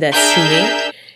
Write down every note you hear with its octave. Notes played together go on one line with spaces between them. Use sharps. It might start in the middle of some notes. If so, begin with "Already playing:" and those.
D4 G#4 A#4 E5 E6 G6